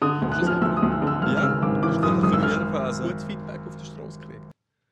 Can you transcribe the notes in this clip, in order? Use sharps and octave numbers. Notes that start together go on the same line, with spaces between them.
D3 D#6
D2
F#6
F3 F6
D2 E6
D#6
D2
E6
D3 E6
G#1 F6
F6
C#3 E6
G#1 D6
E3 D6
F#2 D#6
G#1 D#6
E6
F6